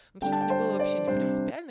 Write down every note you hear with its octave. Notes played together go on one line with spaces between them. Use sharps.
D3 G3 D4 G5
A5
G5
C5
D5
C3 G3 D4 C5